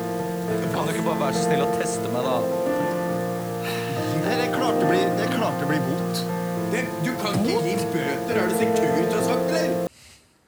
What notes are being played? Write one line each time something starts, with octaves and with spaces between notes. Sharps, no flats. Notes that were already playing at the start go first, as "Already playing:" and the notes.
Already playing: A2 F3 A#3
F3
A2 A3
A2
A3
F3
F3 A#3
F3
A2
F3 C4
F3
D4
F3
A#2
A#2
A#2
F3 D#4
A#2 G4
F3 D#4
A#3
C4
F3 D4
A#2
C4
F3
F3
A#2
F3
A2
F3
F3
A2 A#3
A2
F3
A2 A3
A#3
A2
A3
F3
A#3
A2 C4
F3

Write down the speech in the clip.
Kan du ikke bare være så snill å teste meg, da? Nei, det er klart det blir, det er klart det blir bot. Det, du kan ikke gi bøter. Er du Securitas-vakt, eller?